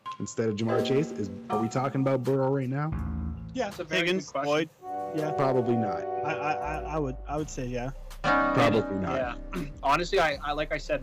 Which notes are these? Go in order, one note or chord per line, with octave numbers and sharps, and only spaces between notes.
C6
A#3 F4 G4 B4 C5 D#5
G#3 F#4 F#5 A#5 D6
A1 D#2
G2 F#4
G3 B3 C#4 D#4